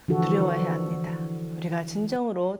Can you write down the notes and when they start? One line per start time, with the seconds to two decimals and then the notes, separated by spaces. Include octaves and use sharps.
0.08 D3 E3 F3 F#4 A4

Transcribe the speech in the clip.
두려워해야 합니다. 우리가 진정으로